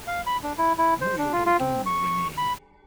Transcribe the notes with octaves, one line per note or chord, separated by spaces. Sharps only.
F5
B5
D4
E4
E4
C5
D4
F4
F4
C4
C#6
B5